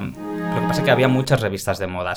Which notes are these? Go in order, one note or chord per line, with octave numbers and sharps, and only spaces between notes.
F3 G#3 D#4 G#4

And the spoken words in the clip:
lo que pasa es que había muchas revistas de moda.